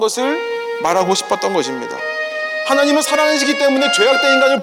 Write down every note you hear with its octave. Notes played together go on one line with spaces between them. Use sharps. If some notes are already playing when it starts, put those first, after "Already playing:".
A#4
G#4
A#4
D#5
D#5
C#5
F5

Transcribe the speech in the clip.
것을 말하고 싶었던 것입니다. 하나님은 사랑이시기 때문에 죄악된 인간을